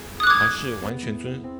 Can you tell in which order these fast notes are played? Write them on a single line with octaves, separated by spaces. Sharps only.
D#6 F#6 D6 G#6